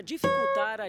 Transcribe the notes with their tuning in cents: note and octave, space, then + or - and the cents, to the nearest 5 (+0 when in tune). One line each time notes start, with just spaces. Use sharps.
C#5 -20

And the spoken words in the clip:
dificultar a